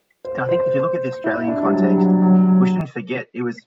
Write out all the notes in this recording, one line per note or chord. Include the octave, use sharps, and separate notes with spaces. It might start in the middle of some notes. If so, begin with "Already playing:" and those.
C5
C5
E4
D4
G3
F#3
F#3
F#3
F#3